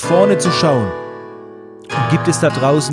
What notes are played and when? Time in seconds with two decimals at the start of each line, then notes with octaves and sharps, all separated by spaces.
0.03 B2 D3 A3 B4 C6
0.45 A2 G#3 F#4 D5
1.90 E2 A#2 F4 G#4 G#5
2.50 G#3 F#4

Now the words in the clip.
vorne zu schauen? Und gibt es da draußen